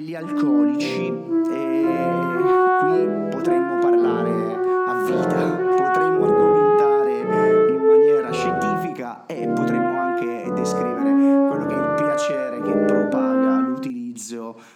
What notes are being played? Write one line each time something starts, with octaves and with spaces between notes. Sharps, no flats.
D4
C3 E3 G3 A#3
E4
F2 C#3 F3 F4
F#4
G2 E3 G#3 E4
F4
A#2 F3 A3 G4
F#4
F2 C3 D#3 F#3 A3 F4
F#4
E2 C3 E3 G3 G#4
C3 D#3 F#3 A3 A4
A4
E2 C3 E3 F#4
C3 D#3 G3 A#3 F4
F#2 D3 F#3 A3 B3
C#4
F#2 C#3 E3 A3 D4
G2 D#3 G#3 D4
C4